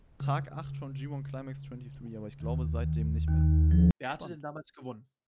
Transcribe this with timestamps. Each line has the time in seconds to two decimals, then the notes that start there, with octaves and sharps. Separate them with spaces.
0.20 C#3
2.40 D#2 D#3
2.84 D#2 D#3
3.27 D#2 D#3
3.71 F3